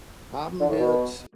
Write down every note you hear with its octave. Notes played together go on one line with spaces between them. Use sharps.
D3
A2
B2